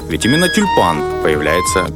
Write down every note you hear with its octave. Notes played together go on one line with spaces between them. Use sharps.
G#6
A#5
F#4
C6